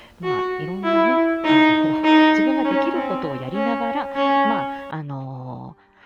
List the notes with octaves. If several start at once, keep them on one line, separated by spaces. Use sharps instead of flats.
F#4
E4
D#4
D#4
C#4
C4
C#4
C#4